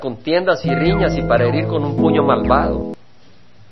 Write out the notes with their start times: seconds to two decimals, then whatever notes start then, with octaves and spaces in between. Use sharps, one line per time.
0.64 E3 F5
0.86 G#1 E3
1.37 A2
1.98 G#3 B3 E4
2.44 B1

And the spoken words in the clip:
contiendas y riñas y para herir con un puño malvado.